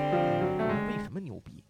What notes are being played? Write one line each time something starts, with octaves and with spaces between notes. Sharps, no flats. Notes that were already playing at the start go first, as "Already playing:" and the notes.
Already playing: D3 G3 C4
F3
F#3
A3
G#3